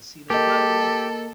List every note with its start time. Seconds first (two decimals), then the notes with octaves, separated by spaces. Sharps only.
0.30 A#3 G4 A4 D#5